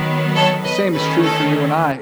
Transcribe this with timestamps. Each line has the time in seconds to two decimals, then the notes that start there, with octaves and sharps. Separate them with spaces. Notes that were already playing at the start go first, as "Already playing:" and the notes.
Already playing: D#3 F#3 B3
0.36 A4 C#5
0.64 B4 D#5
0.93 D#3 A3 C#4 B4
1.23 A4